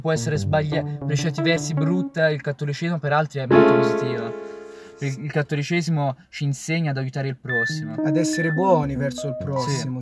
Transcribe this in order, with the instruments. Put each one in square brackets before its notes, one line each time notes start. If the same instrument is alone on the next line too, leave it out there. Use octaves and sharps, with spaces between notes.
[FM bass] A#2
G2
F#2
D3
C#3
D3
E4
D3
C#4
[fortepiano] G#3 A3 C#4 F4
[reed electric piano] A6
D#3
D#4
A6
C4
B3
C#2
B3
D#5
F#2
B5
D#3